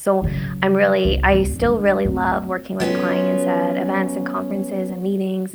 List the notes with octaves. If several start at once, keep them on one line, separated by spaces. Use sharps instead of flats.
C#3 F#3
C2
G#1 D2
G#3 D4
A3 C4
F#3 B3 C#4 F4